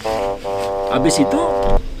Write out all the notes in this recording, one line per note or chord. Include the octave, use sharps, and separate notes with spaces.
A2
G2
G2